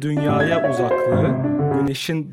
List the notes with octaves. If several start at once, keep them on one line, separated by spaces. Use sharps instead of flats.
D4
A1
G#6
E5
C#5
F#4
C5
G#1
C3
D4
D3
C#3